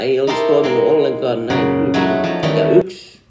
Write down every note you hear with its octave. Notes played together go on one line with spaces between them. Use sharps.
D#4 E4 G4 A4 A#4 C5
G#3 A#3 C4
F#2 A#2 C#3 F#3 F#5
F#3 G#3 A3 D#4 E4 F#4
F3 F#3
D#3 E3 G3 A3 C#4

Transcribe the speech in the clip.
ei olisi toiminut ollenkaan näin hyvin. Ja yksi,